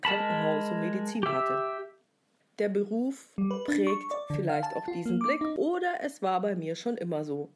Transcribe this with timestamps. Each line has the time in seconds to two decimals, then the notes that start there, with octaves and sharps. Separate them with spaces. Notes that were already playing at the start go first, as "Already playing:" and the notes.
0.05 G#3 A#4 A5 B5
1.23 G4 E5
3.38 G3
3.51 B4
3.68 D4
3.87 C#6
4.11 D5
4.30 D3
4.49 F5
4.63 A5
4.88 F4
5.06 A#3
5.21 D6
5.41 D#4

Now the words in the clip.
Krankenhaus und Medizin hatte. Der Beruf prägt vielleicht auch diesen Blick oder es war bei mir schon immer so,